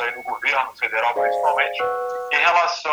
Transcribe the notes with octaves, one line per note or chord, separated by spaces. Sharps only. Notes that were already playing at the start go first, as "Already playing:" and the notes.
C#7
G#4 C5 D5 D#5 F5 G#5
B4 F#5 C#6 E6 F#6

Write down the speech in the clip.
aí no governo federal, principalmente, em relação